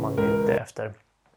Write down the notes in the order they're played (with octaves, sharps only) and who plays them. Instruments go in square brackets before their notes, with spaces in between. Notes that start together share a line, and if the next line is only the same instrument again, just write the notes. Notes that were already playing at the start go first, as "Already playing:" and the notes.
Already playing: [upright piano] C#2 C#3 E3
C#2 A#4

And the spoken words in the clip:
man är ute efter